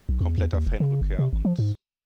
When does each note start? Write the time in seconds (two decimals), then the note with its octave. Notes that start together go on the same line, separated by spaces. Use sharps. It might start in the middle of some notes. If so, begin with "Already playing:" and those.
0.09 B1
0.21 E2
0.38 E2
0.53 D#2
0.66 F1
0.80 C#3
1.01 G1
1.19 C3
1.33 G#1
1.45 F3
1.59 G#2